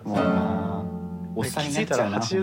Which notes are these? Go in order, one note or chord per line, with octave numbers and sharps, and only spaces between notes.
F2 F#3 A3 C#4 D#5 E5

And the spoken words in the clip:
もうなあおっ気さんになづいたらっちゃうな。